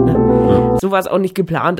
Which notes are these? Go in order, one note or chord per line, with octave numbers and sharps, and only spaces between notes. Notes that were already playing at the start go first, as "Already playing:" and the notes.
Already playing: C2 B2 F4 G4
A3 A4
B3 B4
B3 B4